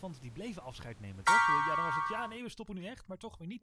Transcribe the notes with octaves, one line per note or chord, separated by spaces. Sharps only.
A#5 C#6 D6 F6 G6 B6